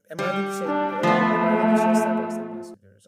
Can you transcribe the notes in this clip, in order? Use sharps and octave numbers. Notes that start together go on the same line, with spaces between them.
G3
D4
F3 A3 B3